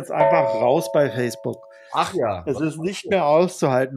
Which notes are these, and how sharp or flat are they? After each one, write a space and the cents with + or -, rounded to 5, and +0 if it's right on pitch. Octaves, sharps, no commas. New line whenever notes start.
C#5 +0 E5 +0 A5 +40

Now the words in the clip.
jetzt einfach raus bei Facebook. Ach ja. Es ist nicht mehr auszuhalten.